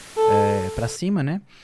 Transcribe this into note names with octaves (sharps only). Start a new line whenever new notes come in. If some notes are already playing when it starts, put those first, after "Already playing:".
A4